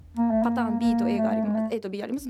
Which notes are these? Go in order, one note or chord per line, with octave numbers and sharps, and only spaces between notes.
A#3
A3
A#3
A#3
A3
A3
G#3
A3